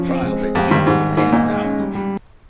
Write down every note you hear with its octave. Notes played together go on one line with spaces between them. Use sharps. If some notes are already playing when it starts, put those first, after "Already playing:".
Already playing: F3 C#4
C4
G#3
G#4
F2 G4
G2 D#3
G#2 G3
G3
G#2 A#3
A#2 D#4
G#3
C#4
G3
G3